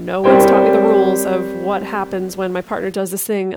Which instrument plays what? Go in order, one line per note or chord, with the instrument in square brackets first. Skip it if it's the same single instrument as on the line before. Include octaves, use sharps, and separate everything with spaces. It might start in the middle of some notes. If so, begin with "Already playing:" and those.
[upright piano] G3 C4 A#4 C5 C#5 G5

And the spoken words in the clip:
No one's taught me the rules of what happens when my partner does this thing